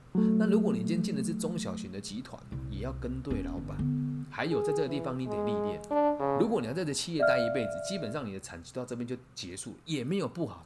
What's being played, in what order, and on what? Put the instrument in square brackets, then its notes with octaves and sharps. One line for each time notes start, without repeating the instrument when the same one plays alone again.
[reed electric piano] F#3 A3
[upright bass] C2
E1 C#4
G1
D3 B3
[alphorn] G#4
E3
G#3
D4
C#3
[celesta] D5 E5 F5 F6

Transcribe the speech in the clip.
那如果你今天进的是中小型的集团哦，也要跟对老板。还有在这个地方你得历练。如果你要在这企业待一辈子，基本上你的产值到这边就结束，也没有不好。